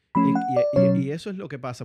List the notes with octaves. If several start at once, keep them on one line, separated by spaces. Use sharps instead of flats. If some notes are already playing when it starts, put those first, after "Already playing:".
F3 A3 C#4 B5
F#5
D5
B2 F#3 C#4 C#5